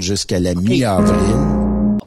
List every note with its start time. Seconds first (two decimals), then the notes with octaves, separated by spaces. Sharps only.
0.98 A#1 G#3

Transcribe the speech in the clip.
jusqu'à la mi-avril.